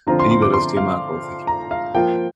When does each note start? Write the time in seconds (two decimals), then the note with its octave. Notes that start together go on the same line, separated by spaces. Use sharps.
0.07 D3 F3 C4 F4 A#5
0.19 C6
0.31 C6
0.42 D6
0.54 C6
0.77 F5
1.47 A#5
1.71 F5
1.94 F3 A#3 F4 G5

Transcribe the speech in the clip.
über das Thema Growth Hacking.